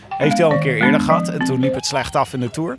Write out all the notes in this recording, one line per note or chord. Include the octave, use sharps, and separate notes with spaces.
G5
G#3 B3 D4
F5
D#3 D5
G#3 B3 D4
F3
C4
C5